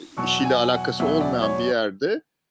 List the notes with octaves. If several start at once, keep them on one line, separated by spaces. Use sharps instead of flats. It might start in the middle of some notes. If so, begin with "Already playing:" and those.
E2 B2 F#3 C#6
G#5
F#5
E2 B2 F#3 E5
D5
C#5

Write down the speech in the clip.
işiyle alakası olmayan bir yerde